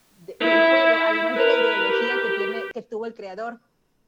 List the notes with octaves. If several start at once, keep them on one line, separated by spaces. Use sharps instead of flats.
E4
A#4 B4
G4